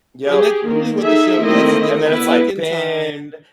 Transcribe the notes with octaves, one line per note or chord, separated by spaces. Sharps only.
G4 G#4
D#3 A#3
D#4 G#4 A4 E5
D#3 A3 A#3 C4 E4 D#5
B3 E4 B4